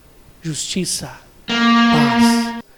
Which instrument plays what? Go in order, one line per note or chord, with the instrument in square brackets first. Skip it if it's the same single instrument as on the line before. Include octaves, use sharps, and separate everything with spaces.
[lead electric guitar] A#3